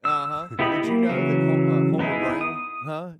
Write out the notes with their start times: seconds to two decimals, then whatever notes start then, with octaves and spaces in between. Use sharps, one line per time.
0.05 E6
0.59 B3 E4 G4 D#5 B5
0.84 A#3
1.09 C#3 E3 F#3
1.99 B3 D#4 E4 G#4
2.41 D#6